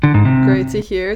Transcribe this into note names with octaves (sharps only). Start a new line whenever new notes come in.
D3
G#2
C3